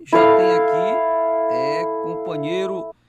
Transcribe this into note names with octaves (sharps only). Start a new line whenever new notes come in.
E4 A4 F5